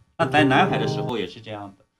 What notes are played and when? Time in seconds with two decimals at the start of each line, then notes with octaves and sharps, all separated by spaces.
0.21 C3
0.38 C3
0.54 G#3
0.70 D#3
0.87 C3